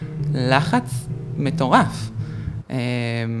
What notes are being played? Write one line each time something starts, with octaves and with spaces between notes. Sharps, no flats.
B2 D#3
B2 D3
B2 D3
D#3
B2
E3
B2
B2
B2 D#3
B2
A2 E3
A2
A2
A2
A2 D#3
A2